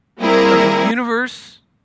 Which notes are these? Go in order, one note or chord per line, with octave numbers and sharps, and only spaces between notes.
G3 A#3 C4 E4 G#4 A#4